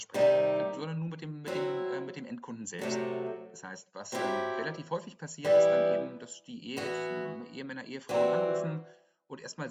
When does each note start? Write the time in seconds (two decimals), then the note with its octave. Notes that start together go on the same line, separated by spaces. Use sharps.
0.14 C3 D#3 G3 D#4
1.46 F#3 C4 E4
2.79 C3 F#3 A3
4.12 F#3 C4 E4 G4
5.44 E3 G3 B3 E4
6.77 E3 B3 F#4
8.09 E3 G3 C4 F#4